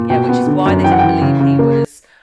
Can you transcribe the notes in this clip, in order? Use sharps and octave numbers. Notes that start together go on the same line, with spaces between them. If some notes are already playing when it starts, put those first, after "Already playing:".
Already playing: A#2
B2 G5
B3
D3
F#2
E3 G5
F#5
E3 G5
C#3
C#3
A#3